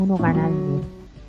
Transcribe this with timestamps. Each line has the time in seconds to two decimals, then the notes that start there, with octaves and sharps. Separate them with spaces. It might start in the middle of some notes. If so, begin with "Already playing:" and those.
0.19 A2
0.27 E2
0.35 F#3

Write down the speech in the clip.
uno gana dinero.